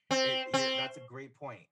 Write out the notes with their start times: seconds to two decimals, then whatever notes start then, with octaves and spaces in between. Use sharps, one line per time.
0.11 C4
0.54 C4